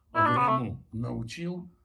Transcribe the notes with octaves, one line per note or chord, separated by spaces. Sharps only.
E4
D4
B3
A3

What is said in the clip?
Аврааму научил